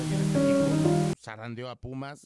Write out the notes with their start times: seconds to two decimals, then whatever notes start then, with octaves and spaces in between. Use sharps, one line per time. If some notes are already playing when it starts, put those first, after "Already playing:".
Already playing: D#3
0.12 G3
0.35 G3 C#4
0.60 D#3
0.71 D#4
0.83 G3 F4